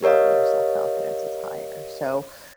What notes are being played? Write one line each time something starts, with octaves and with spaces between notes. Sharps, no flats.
G4 A#4 C#5 D#5 F5